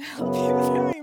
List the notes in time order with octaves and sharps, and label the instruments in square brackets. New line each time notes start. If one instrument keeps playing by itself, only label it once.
[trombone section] F#2 C#3 F#3 B3